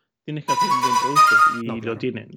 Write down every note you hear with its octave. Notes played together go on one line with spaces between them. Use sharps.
B5
B5
C#6
B5
B5
D#6
F6
D#6